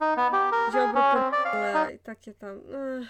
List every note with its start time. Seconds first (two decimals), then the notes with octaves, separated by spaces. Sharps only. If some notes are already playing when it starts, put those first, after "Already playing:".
0.01 D#4
0.17 B3
0.33 G4
0.52 A#4
0.73 G#4
0.95 C#4
1.15 C4
1.32 D5
1.45 F5
1.74 D#4